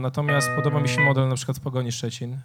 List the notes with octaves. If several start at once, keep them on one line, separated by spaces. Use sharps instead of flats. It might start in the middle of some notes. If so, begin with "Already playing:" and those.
B2 D#5
B2
B4